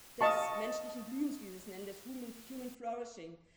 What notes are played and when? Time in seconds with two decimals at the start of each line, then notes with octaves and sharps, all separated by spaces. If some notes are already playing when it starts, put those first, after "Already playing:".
0.21 D#5 F5 A5 C#6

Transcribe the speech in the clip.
des menschlichen Blühens, wie sie es nennen, des Human, Human Flourishing,